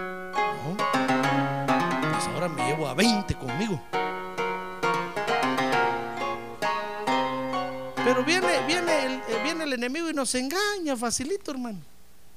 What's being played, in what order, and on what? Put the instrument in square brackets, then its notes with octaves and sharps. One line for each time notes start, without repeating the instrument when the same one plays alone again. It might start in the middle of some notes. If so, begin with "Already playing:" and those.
Already playing: [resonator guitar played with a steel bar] F#3
[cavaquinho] G#4 D#5 G#5 C#6
[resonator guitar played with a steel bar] G#3 [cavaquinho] C#5 G#5 C#6
[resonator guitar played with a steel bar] C3 C4
C3 C4
[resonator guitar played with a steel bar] C#3 C#4 [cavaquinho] D#4 G#4 C5
[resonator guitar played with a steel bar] C3 C4 [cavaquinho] C#5 G#5 D#6
[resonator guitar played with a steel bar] F3
C3
D#3
[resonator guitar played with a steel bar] F3 [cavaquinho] C#5 G#5 D#6
[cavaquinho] D#4 F#4 C#5
A#4 D#5 F#5
F4 A#4 F5 G#5
[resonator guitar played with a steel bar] F#3 [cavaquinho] D#4 F#4 A#4
[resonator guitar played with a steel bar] F#3 [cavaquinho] F4 A#4 F5
[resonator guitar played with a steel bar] F3 [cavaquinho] A#4 F5 A#5 C#6
[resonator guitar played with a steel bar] F3
G#3
[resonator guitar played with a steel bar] A#2 A#3 [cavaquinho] A#4 D#5 F#5 C6
[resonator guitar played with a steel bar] C3 C4
C3 C4
[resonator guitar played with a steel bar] A#2 A#3 [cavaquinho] F#4 A#4 D#5
[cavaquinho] F4 G#4 C#5
[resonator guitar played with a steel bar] G#3 [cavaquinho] G#4 D#5 A#5 C#6
[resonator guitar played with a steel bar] C3 C4 [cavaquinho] C5 D#5 A#5
[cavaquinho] C#5 F#5 C#6
[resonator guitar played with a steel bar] C3 C4 [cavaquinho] G#4 C5 F#5 C6
[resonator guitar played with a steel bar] A#2 A#3 [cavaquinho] F4 G#4 C5
[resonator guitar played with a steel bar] C3 C4
A#2 A#3
[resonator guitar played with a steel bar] G#3 [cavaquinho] C5 D#5 F#5 A#5
[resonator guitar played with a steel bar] F#3 [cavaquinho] C5 D#5 G#5 C6